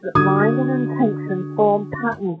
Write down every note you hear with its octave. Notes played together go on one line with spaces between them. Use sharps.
D3 F#4 D#6 G#6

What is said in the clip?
that mind and intention form patterns